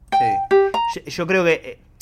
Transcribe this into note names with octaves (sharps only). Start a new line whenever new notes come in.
G5
G4
A#5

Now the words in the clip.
Sí. Yo, yo creo que